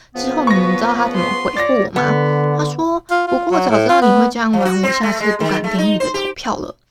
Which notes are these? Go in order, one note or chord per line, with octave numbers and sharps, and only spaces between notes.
C#2 F3 B3
B4 C#6 A#6
B4 C6
C#5 D5 A6 A#6
D3 B3
F4
F4
F#3
A2
F4
B3
F3
F#4
C4
A3
G#3
D#3
A3
D#4
C5
G4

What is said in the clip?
之后你们知道他怎么回复我吗？他说：“不过早知道你会这样玩，我下次不敢点你的投票了。”